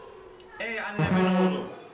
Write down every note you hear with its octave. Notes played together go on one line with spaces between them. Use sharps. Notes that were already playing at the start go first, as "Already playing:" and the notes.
D#3
F2
F#3